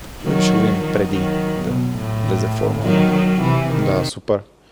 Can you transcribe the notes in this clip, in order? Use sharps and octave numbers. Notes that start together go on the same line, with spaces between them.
D#3 F#3
D#3 F#3
D#3 F#3
B2
A2
D#3 F#3
D#3 F#3
C3 E3
D#3